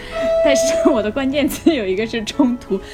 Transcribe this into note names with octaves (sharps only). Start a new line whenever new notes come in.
E5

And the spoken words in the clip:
但是我的关键词有一个是冲突，